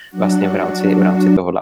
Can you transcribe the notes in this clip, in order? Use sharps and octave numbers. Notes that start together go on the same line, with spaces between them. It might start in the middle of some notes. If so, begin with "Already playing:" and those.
F#3 D4 F#4